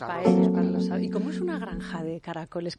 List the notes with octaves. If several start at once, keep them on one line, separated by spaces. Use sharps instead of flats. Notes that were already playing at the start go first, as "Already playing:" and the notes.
F#3 A#3 C4 A4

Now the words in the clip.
paella, para los ¿Y cómo es una granja de caracoles?